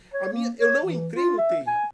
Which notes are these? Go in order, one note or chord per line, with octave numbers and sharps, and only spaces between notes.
C#5
A#3
C#5
E3
F4
E5
G#5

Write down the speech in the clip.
a minha. Eu não entrei no TI.